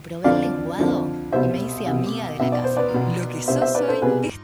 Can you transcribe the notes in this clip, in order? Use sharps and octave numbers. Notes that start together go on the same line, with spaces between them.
F2 D3 F3 D5 F5
F2 D3 F3
C2 B2 C5 E5
C2 B2
B1 B2 E5
D5
C5
B4 D5
B1 B2
C2 B2 C5 E5
C5 E5
B4 D5
A4 C5
C2 B2 G#4 B4